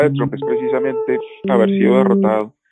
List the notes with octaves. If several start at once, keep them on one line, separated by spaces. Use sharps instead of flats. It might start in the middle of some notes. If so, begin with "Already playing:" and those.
C#3
A4
G3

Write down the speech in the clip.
de Trump es precisamente haber sido derrotado,